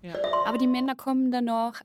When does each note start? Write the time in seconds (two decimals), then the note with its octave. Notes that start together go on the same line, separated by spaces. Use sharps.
0.15 D5
0.24 E5
0.33 C6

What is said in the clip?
Ja. Aber die Männer kommen danach.